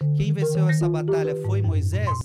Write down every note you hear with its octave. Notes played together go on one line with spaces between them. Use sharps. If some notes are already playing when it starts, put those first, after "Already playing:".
D3
D#3
A#4
D#3
A#6
F4
G4
B4
G#2
F#2
A#2
C6